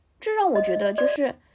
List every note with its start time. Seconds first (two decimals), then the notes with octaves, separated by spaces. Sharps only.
0.55 D#5
0.98 D5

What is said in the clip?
这让我觉得就是